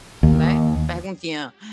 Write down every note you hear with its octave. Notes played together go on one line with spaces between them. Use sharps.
D#2